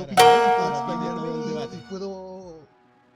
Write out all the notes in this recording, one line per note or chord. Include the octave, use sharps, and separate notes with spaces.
A#3 E5 F#5